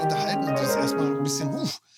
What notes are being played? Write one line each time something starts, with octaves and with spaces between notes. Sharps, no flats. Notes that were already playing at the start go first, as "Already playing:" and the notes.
Already playing: D#3 G4
G#3
C#4
D#5
G#3 C#5
C5
A#4
C#4 G#4
C#3
C#3
D#4